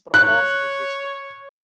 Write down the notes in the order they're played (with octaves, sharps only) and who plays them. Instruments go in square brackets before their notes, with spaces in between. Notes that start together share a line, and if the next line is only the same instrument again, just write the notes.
[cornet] C#5 [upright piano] F#6